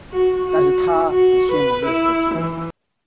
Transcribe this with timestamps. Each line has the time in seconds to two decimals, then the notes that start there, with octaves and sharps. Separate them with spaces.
0.11 F#4
0.45 F#4
1.09 F#4
1.52 B4
1.85 E4
2.35 E3